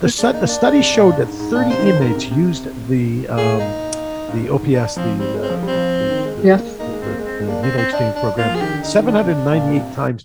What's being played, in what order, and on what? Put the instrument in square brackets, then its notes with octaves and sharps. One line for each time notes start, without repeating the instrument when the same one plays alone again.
[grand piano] G#3 [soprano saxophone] D4
[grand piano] A#3
[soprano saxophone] D#4
[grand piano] A#3
[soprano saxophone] D4
[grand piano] G#3
C3
A#2
G2
G#2
G#2
[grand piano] A#2 [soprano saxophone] D4
[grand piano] C3 [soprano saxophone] C5
[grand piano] D#3
[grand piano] D3 [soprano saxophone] C5
[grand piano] G2
[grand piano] G#2 [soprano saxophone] A#4
[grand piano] C3
C3
[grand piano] A#2 [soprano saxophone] G#4
[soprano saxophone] D#4
[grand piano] G2
G#2
[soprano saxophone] D4
[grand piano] F3 [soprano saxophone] C4
[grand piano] G3 [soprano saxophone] C4
[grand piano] G#3
[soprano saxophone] C4
[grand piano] F3
G3
[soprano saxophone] C4
[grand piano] F3
D#3
G#3
G#3
A#3
G#3
[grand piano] A#3 [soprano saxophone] D#4
[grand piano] G#3
[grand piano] A#3 [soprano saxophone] C4
[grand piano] G#3
[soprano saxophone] C4
[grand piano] G#3
[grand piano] A#3 [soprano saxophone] D4
[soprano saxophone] C4
C4
D4
D4
[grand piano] A#3 [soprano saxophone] F4
[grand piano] F3
[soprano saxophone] G#4
[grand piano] D#3 [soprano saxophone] G4
[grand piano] D3
[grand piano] D3 [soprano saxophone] D#4
[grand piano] D#3
[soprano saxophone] D4
[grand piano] D3
C3
D3
A#2
A#2
C3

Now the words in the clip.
the set the study showed that 30 inmates used the um, the OPS the uh, the, the, Yes. the, the the needle exchange program 798 times